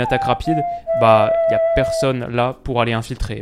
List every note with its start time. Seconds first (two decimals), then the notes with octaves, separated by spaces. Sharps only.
0.04 A5
0.08 G5
0.46 F5
0.87 E5